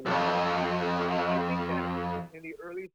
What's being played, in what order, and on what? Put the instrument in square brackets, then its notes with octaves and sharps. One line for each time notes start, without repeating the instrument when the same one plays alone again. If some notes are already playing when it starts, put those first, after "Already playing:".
[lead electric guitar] B1 F2